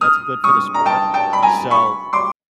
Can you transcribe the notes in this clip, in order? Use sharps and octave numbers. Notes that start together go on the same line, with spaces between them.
D#6 F6
C#6 D#6
A#5
G5 A5
G5 A5
B5
G#5 A#5
B5 C#6
C6 D6